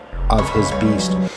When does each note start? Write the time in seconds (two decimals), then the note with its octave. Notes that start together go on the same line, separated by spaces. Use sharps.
0.13 F1
0.38 C#2 C#3 B5 C#6
0.55 D2 G#4 B4 F5
0.71 G3 C#5
0.98 F#3